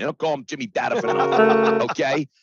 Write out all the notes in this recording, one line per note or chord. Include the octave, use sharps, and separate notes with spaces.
C#3 F#4 A#4
A3